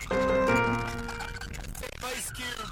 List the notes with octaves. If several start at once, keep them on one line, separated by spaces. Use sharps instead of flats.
C2 C5
C2 C5
A#2 A#4
A#2